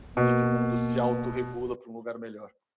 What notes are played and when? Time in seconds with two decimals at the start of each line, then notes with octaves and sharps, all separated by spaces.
0.17 B2 A#3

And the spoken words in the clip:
de que o mundo se autorregula para um lugar melhor?